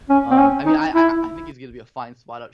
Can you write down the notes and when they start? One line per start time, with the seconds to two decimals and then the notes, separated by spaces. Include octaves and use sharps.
0.09 C#4
0.31 C4
0.38 C#4
0.66 D#4
0.94 E4